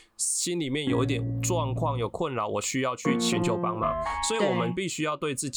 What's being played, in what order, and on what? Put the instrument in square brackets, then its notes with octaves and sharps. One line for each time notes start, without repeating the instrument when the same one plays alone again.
[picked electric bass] A#1 C#4
[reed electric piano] F3 A#3 F4 A#4 C#6
F3 C5
D#2 E5 C6
G#5 A#5 C#6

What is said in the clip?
心里面有一点状况有困扰，我需要去寻求帮忙。所以我们必须要对自己。